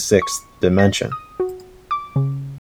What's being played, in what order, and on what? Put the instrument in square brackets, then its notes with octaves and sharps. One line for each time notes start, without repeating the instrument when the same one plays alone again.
[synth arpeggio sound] C#6
A#6
D#6
F#4
D6
C#3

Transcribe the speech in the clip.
sixth dimension.